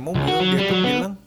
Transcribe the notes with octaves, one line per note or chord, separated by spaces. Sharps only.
C#2
F#4
F#3
G3
F#3
B3